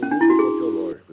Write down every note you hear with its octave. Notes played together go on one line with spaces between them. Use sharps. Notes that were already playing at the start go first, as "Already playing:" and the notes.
C#4
D4
E4
F#4
G#4